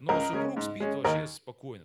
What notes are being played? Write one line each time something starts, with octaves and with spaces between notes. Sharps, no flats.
C#2 A#4 D#5
C#3 G#3 C#4
G#2
G#3 C#4
D#2 A#4 D#5